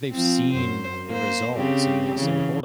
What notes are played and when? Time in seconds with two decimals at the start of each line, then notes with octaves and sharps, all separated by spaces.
0.10 F3 C4
0.52 F#2 C5
1.06 A#3 C5
1.56 C#3 C4 G4
2.15 C#3 E3